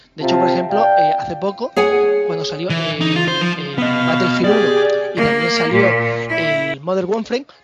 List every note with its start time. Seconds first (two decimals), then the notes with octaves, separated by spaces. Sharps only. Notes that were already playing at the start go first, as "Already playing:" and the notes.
0.21 C3 F4 F5 A5
0.70 D5 F5 G5
1.76 G#4 C#5 F#5 G#5
2.70 E3
3.01 D#4
3.16 F4
3.28 C5
3.41 F3
3.78 B3 D#5 F5
4.44 G4 G#4 D5
5.16 A#3
5.73 A#2
6.29 E4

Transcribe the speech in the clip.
De hecho, por ejemplo, eh, hace poco, cuando salió el, el Battlefield 1 y también salió el Modern Warfare,